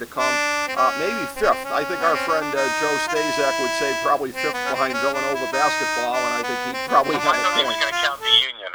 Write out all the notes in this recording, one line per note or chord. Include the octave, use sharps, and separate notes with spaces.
D4
C4
C#4
C4
C#4
C4
C#4
B3
C4
C#4
D4
D#4
F4
E4
C4
B3
C#4
C4
C4
C#4
D4
E4
D#4
D4
B3
C4
B3
C4
D4
D4
F4
E4
F4
A4